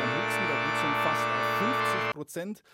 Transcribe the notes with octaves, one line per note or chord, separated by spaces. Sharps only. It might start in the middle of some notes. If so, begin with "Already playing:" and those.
Already playing: A#2 A3 D4 D6
C6